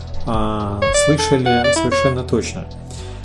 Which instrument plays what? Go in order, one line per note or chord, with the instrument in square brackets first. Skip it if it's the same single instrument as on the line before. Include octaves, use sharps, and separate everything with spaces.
[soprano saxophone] C#5
D5
A4
F#5
D5
E4
C#5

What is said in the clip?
а, слышали совершенно точно.